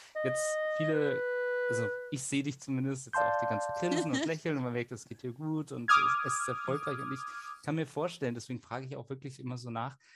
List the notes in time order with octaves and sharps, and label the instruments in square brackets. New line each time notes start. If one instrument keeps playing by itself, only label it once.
[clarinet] D#5
B4
[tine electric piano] D5 F5 A5 C6 G6
[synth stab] D6 D#6 F6 G#6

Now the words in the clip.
jetzt viele also ich sehe dich zumindest jetzt auch die ganze Grinsen und Lächeln und man merkt, es geht dir gut und es ist erfolgreich. Und ich kann mir vorstellen, deswegen frage ich auch wirklich immer so nach,